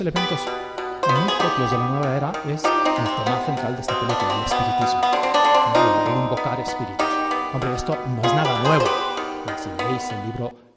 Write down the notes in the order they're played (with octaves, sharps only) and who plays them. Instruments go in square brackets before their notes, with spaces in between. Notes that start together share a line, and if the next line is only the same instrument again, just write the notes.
[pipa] B3 G4 B4
B2
B2
C5
B3
B4
G#4
B3 D#4 G4
B3
D#3
D#3
F3 D#4 G4
C4 D#4
C3
C4
C3 B3
C3
B2 C4
B3 D4
B3
C4
B2 B3
B2
B3
D3 C4
C4
B3 D4
D3
C4
F3 C4 D#4
D3
B3
B3
D#3 D#4 G4
B3
B2
B3
G3 F4 G#4
G4 B4
B2
G#4 C5
C5
B3 G4 B4
D#3
D#3
B3
B3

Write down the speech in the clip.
elementos muy propios de la nueva era es el tema central de esta película, el espiritismo el, invocar espíritus. Hombre, esto no es nada nuevo. Si leéis el libro,